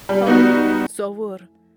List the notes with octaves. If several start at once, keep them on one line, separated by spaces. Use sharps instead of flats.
G3
B3 D#4 F#4